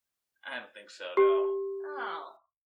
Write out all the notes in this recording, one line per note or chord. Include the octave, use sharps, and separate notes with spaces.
G4